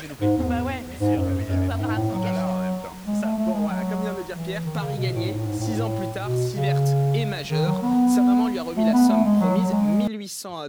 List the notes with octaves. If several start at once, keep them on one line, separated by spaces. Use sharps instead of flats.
G#2
E2
G#2
F#2
F#2
F#2
G#2
A2
F#3
G#3
A3
A3
G#3
F#3
E3
D#3
C#3
B2
A2
G#2
A2
G#2
A2
G#2
A2
B2
C#3
D#3
F#3
B3
A3
B3
A3
G#3
F#3
F#3
G#3